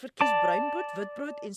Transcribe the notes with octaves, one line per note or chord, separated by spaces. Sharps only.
D5 A5 D6